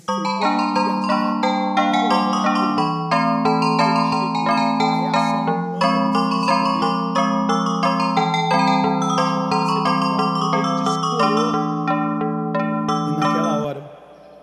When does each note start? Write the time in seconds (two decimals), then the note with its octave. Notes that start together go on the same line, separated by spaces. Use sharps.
0.08 G3 C#6 D#6
0.25 A5 B5
0.41 A#3 D4 G#5 A#5
0.59 A#5 C6
0.75 G3 A#5 C6
1.04 C6
1.09 A#3 D4 B5 C#6
1.43 G3 G5 A5
1.77 A#3 D4 F5 G5
1.93 F#5 G#5
2.10 G3 C6 D6
2.33 C#6 D#6
2.44 A#3 D4
2.55 C6 D6
2.78 E3 B5 C#6
3.11 A3 C4 A#5 C6
3.45 E3 A5 B5
3.62 A#5 C6
3.79 A3 C4 A5 B5
3.96 A#5 C6
4.12 E3 A#5 C6
4.35 G#5 A#5
4.46 A3 C4 B5
4.57 G#5 A#5
4.80 E3 G5 A5
5.14 A3 C4 G#5 A#5
5.47 F3
5.81 G#3 C4 B5 C#6
6.15 F3 C6 D6
6.31 B5 C#6
6.43 B5
6.48 G#3 C4 A#5 C6
6.65 B5 C#6
6.82 F3 C6 D6
7.15 G#3 C4 C#6 D#6
7.49 F3 D6 E6
7.66 C#6 D#6
7.83 G#3 C4 C6 D6
8.00 A#5 C6
8.17 E3 G5 A5
8.34 G5 A5
8.51 G3 C4 B5
8.59 A#5
8.67 G5 A5
8.84 E3
9.02 E6
9.10 D#6
9.18 G3 C4 C6 D6
9.51 E3 A#5 C6
9.68 B5 C#6
9.85 G3 C4 C6 D6
10.01 C6 D6
10.19 E3 C6 D6
10.35 D6
10.41 C#6 D#6
10.53 G3 C4
10.64 D6 E6
10.86 E3 D6 E6
11.03 C#6 D#6
11.19 A3 D4 C6 D6
11.37 D6 E6
11.54 E3
11.88 A3 D4
12.21 E3
12.55 A3 D4
12.88 E3 D6 E6
13.22 A3 D4 D6 E6
13.44 E6